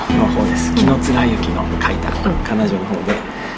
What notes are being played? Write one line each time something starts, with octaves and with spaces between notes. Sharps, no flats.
D#1 E2 B3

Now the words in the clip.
の方です。紀貫之の書いた彼女の方で。